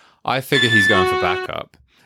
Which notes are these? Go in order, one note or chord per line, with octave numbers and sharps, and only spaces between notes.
A6
F#4